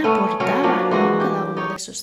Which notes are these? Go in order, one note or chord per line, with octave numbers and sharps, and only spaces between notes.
A3 B3 C#4
F#3 C#4 A#4 C#5
F3 F#3 A#3 D4
E3 G#3 F#4
G4
D#4 C#5